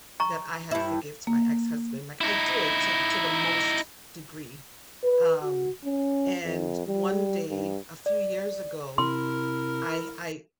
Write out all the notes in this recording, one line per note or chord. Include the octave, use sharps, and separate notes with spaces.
A#5 C#6
G2 E4
A#3
D#4 E4
B4
F#4
C#4
F2
G3
G2
D5
C3 E4 A#4 C6